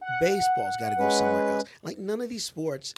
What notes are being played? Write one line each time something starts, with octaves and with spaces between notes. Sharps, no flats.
F#5
G#3 C#4 B4